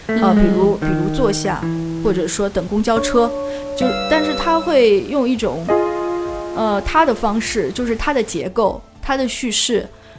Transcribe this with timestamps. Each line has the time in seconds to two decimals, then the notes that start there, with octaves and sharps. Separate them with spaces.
0.09 A3
0.37 G#3
0.82 D#3
1.62 E3
2.97 D4 C#5
3.80 G2 G3 G4 B4 F5 E6
5.69 F4 G#4 D#5